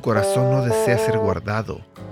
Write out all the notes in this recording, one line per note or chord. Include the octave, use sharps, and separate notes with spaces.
G3
A3
G3
A3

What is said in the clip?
corazón no desea ser guardado,